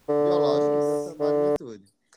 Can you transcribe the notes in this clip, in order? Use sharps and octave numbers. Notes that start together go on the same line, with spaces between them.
D3
D3